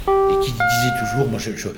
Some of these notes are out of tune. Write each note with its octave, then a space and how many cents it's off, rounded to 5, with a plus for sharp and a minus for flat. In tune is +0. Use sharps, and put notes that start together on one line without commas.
G4 -10
F5 +30